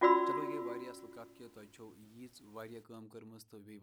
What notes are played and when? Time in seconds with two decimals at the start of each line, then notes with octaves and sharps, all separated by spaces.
0.01 C#4 F4 F#4 D5 B5 E6